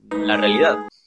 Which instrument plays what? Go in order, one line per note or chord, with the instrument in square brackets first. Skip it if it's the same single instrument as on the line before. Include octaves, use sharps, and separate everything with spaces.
[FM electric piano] G#3 A3 B4 [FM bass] D#4
[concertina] G#4